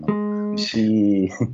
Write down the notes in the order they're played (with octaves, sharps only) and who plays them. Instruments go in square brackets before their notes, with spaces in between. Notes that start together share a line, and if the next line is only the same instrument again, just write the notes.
[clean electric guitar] G#3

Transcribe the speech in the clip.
¿no? Y,